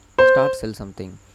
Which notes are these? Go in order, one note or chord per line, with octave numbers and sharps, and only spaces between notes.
C5